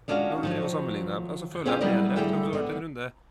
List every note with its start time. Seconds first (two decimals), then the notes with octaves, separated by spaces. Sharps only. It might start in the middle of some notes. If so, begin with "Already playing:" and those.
0.08 G#3 C#4 D4 F4 F#4 F5
0.43 D#3 F3 F#3
1.65 C4 C#4 F4 G4 G#4 C5
1.81 F#3 G3 E4 A#4 D5 D#5
2.16 D3 G3 A3 G#4 E5 G5
2.53 D3 B3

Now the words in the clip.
Når du driver og sammenligner dem? Altså Føler jeg bedre etter at du har vært en runde